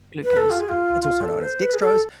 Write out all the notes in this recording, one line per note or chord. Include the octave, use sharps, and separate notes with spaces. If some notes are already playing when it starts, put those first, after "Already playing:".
B4
A4
F4
G#4
F4
F4
A4
C5
B4
G#4
A4